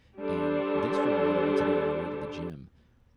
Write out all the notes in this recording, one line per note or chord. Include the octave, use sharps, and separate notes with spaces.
G3 D4 A4 C5